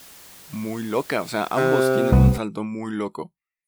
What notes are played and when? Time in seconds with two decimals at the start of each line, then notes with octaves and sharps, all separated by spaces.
1.57 C3
2.12 C2 B3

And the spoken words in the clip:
muy loca. O sea, ambos tienen un salto muy loco.